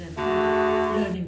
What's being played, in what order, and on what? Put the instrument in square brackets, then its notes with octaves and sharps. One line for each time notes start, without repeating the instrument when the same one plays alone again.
[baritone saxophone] D3 [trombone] A3 [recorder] F#4 [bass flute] G#4